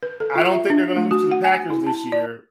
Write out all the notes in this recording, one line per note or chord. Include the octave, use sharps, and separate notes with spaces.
B4
A4
F4
E5
D4
A3
F#4
F#5
G#5
E4
A5
D5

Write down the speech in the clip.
I don't think they're going to lose to the Packers this year